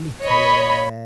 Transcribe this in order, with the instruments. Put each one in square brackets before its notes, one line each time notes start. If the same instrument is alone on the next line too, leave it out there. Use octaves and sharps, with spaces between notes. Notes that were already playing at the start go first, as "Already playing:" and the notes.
[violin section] C#5 D#5 B5